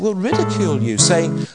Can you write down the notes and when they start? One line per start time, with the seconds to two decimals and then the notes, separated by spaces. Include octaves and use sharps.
0.32 A2 G#3 A4
0.98 C#3 E3 G#3